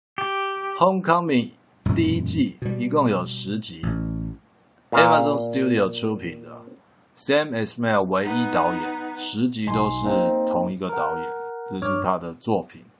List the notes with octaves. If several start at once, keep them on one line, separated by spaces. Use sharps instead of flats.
G4
E1 F#2 A#2 G#3
B2 G3
A1
A#2 F5
B3 D#4
B1 D#4 G#5 C6
A#3 C4 D#4 C5
A#4 F#5
G2 C#5 D6 F6